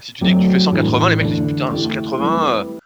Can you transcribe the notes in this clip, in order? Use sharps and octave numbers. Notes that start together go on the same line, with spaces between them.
F#3 A3 C4 G4
A2 E3 G3 D4 A4
D3 A3 D4
A3 C4 E4 G4
G3 C4 E4 B4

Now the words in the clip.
Si tu dis que tu fais 180, les mecs disent Putain, 180,